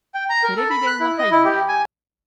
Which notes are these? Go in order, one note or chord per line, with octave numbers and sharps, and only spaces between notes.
G5
A#5
A#4
A4
B5
F#6
E4
D#5
E4
G4
G#5